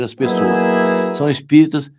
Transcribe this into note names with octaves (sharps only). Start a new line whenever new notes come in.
F#3 A#3 B3 D#4 E4 G#4